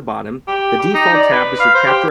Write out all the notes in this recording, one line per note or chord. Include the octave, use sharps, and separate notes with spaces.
G4
G4
D#4
D5
B4
F5
C5
G4